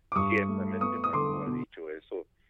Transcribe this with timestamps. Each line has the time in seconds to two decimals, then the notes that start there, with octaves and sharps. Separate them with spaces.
0.12 D6
0.16 G2 C#6 D#6
0.49 A3
0.81 B3 C#6 D#6
1.04 D#6
1.13 D3 C6 D6
1.47 B2